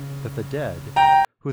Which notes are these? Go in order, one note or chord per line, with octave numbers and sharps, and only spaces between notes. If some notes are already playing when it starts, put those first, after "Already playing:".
Already playing: C#3
G5 A#5